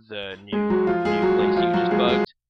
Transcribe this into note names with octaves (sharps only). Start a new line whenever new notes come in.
G#3 G#4
F#3 F#4
F3 F4
G#3 G#4
F#3 F#4
G#3 G#4
F3 F4
F#3 F#4
G#3 G#4
G#3 G#4